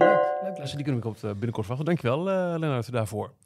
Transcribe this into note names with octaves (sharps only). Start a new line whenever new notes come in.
F#4 C5 D5 F5 F#5